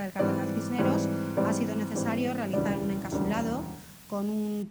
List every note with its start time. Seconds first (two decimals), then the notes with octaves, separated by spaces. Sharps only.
0.19 G#2 E3 G3 C4 D5
0.78 G#2 E3 G3 C4
1.36 G#2 E3 G3 C4 D5
1.95 G#2 E3 G3 C4
2.53 E1 D2 C#3 E3 G3 D5
3.12 E1 D2 C#3 E3 G3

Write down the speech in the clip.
del Cardenal Cisneros, ha sido necesario realizar un encasulado con un